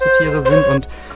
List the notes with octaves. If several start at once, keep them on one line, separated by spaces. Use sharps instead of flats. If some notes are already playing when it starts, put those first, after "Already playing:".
Already playing: C5
C5
C#5